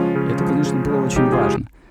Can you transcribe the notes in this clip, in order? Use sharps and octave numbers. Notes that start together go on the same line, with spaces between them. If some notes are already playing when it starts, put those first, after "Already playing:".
Already playing: C#3 F3 G#3 C#4 F4
C#3
F3 G#3
C#3
F3 G#3
C#3 D#4 G4
F4 G#4
G#3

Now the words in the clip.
это, конечно, было очень важно.